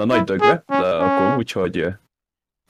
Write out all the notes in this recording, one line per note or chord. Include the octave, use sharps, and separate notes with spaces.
E4
G#4
C#4
C#4